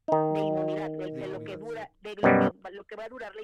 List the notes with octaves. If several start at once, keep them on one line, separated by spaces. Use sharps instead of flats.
D#3 D#4
F#2 B2 F#3 G3